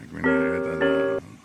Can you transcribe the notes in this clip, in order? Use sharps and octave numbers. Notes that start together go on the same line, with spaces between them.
C4 G4 A#4 C#5
C#4 G4 A#4 C#5